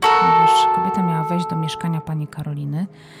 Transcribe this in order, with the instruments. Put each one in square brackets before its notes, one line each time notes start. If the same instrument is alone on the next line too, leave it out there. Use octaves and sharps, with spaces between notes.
[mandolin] F#4 A4 A#4